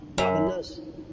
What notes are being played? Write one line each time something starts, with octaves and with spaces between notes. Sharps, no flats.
F#2